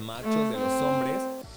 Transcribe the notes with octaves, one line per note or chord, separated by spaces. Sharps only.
A3
C4